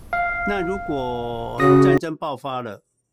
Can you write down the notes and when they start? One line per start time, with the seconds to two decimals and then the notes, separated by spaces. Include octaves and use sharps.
0.13 F5
1.60 C#3 F#4 D#6 A#6